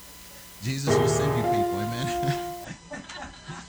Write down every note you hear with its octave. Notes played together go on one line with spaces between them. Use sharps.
D#2 A#2 E4 G#4 A#6 G7
F4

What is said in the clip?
Jesus will send you people. Amen.